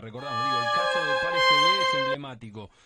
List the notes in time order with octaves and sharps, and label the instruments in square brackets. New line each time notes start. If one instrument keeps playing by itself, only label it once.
[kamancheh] D5 [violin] G#5
[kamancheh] C5
[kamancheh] C5 [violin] C6